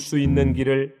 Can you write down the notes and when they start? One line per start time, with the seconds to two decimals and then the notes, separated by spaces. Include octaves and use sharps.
0.25 E2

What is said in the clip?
수 있는 길을